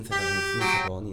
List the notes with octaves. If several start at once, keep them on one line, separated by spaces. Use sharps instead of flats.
G4
F#3 G5